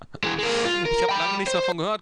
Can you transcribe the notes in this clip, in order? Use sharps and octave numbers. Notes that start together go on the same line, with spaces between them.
E3 G#3
G#3 A#3
F4
A#4
G5 B5
C5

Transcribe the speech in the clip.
Ich habe lange nichts davon gehört.